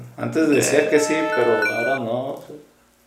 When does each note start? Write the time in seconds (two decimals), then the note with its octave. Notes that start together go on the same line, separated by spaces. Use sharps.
0.53 D#5 E7
0.96 A4
1.32 F#6
1.62 A2 D#4 F#6 D7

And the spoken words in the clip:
Antes decía que sí, pero ahora no.